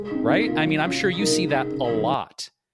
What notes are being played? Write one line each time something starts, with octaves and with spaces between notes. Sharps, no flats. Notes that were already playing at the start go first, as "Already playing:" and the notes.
Already playing: G#3
C4 D#4
D#3
A#3 F4
F#3
C#4 F4
C#3
F#3 A#3 D#4 A#4
G#3
D#4 G#4
C#3
F3 A#3 D#4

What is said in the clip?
right? I mean, I'm sure you see that a lot,